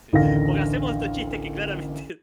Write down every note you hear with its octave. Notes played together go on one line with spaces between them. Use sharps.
A1 D2 D3 D#3 F5 A#6